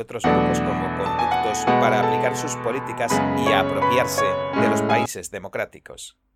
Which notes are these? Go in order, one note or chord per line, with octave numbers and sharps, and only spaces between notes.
E2 B2 F#3 A3 D4 F#5
A5
G#5
F#5
B2 G#3 B3 F#5
A4 A5
F#2 C#3 G#3 B3 B4 B5
C#5 C#6
B4 B5
C#5 C#6
A2 G#3 C#4
G#4 G#5